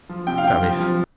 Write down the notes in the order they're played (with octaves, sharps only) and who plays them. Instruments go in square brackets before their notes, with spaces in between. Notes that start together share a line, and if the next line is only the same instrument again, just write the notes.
[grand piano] F3
C3 G5
F5
C3 G5
F3
F3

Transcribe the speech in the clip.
Já viste.